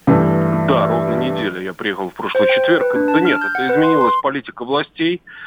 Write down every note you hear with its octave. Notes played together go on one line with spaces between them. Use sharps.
G2 E3 A3
C5
G5
B4
D4
A5
F6
G6
F#5
B4
C6
C6